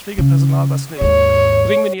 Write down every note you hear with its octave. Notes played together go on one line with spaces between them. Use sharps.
C#3
D#2 G#2 C#5